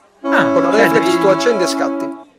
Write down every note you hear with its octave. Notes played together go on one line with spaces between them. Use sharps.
C#4 E4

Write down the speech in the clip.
Ah, Con la cioè reflex devi... tu accendi e scatti